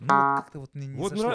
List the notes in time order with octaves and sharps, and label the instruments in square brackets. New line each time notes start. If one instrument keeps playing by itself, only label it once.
[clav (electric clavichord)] C#3